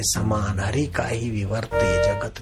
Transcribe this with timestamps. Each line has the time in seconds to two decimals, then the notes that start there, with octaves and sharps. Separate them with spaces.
0.15 F2
1.72 F1 A#4 D5